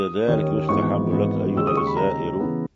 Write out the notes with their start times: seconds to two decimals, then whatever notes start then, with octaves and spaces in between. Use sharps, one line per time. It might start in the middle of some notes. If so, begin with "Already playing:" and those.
Already playing: D#6
0.27 D#2 D#3 A#3 C#4
0.69 G#1 G#2 E3 B3 C#6
1.12 G#1 G#2 E3 B3
1.55 D#2 C#3 G#3 E6
1.67 D#6
1.77 C#6
1.87 B5
1.97 D#2 C#3 G#3 A#5
2.40 C#3 E3 B3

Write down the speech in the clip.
ذلك يستحب لك أيها الزائر